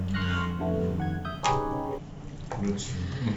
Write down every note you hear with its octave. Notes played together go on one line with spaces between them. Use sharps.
C6 C#6 F6 F#6 A#6
A2 D3 G3 A3 B3
D#2 F#5 G#6
E5 D#6 G6
C#4 D#4 G4 G#4 B4 C#5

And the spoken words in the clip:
음. 그렇지.